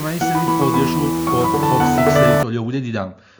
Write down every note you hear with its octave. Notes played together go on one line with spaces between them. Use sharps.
E3 F#5
B5
E3 B5
C#6
E2 B5
E3
F#2 C#6
B5
D3
A5
E2 F#5
E5
D3
D5